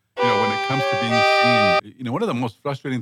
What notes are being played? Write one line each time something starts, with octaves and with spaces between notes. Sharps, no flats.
G4 B4
C#5
G4 D#5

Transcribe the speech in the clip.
You know, when it comes to being seen, you know, one of the most frustrating